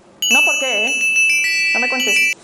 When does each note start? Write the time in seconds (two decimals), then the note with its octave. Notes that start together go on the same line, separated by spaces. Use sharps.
0.22 F#7
0.31 E7
0.87 E7
1.01 E7
1.16 E7
1.30 D7
1.44 B6
2.00 F#7
2.08 E7
2.16 D7